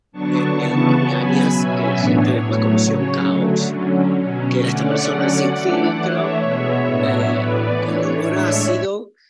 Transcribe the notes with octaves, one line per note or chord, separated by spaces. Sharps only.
D3 F#3 B3 D4 A5 C#6
C#3 E3 B3 A5 C#6
C#3 F#3 B3 G#5 B5
B2 F#3 C#4 E5 G#5
A2 E3 B3 D4 C#5
A2 F#3 A3 C#5
C#3 F#3 C#4 C#5
D3 F#3 A3
D3 F#3 C#4
B2 F#3 C#4
D3 A3 C#4 D5 F#5
D3 F#3 C#4
E3 A3 D4
E3 A3 D4 C#5 E5
B2 G#3 B3
A2 F#3 B3 D4
A2 E3 B3 B4 D5
E3 A3 D4 C#5
A2 G#3 D4 C#5 E5